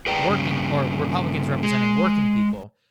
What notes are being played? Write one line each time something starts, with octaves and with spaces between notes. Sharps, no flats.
G#4 B4 D5 G5 A#5
G2 C#3
G#3